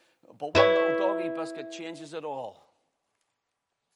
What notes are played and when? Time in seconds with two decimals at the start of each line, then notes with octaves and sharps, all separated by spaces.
0.55 E4 B4 C#5